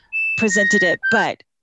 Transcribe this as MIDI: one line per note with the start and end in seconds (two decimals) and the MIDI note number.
0.13 0.46 100
0.50 0.94 94
1.03 1.21 91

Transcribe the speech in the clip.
presented it, but